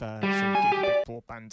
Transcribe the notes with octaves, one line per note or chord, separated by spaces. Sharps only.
G3
G#5
G4
D5